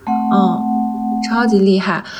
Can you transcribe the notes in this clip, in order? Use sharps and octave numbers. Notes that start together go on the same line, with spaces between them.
A3 C4 F#5